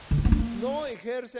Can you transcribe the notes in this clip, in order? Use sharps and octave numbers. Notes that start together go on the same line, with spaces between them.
D3
G#3
B3
D4
A#3